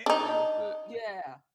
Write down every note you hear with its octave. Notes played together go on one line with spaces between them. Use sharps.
D4 D#4